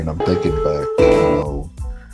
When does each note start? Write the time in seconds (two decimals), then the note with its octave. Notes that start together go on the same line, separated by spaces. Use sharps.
0.20 G#4 A4
0.98 E1 D#2 D3 E4 A4 B4 D7